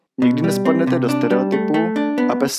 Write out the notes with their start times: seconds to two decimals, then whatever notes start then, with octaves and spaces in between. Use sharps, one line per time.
0.22 B2
0.44 G3
0.65 C4
0.87 C3
1.09 D4
1.31 G3
1.52 A3
1.74 A3
1.96 D4
2.18 B3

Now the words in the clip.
nikdy nespadnete do stereotypu a pes